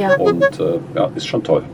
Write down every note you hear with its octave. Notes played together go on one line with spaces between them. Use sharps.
C#5
G#4
C#5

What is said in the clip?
ja. Und äh, ja, ist schon toll.